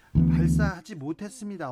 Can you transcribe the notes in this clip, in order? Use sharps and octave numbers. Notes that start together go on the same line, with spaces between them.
D2 E3 B3